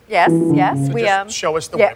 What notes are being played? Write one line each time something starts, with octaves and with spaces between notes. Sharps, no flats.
E3
E3
D3
C#3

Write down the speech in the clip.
Yes, yes. So we just um, show us the yeah.